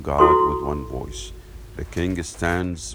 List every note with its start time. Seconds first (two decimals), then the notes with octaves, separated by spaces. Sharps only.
0.19 E4 F#4 A4 C6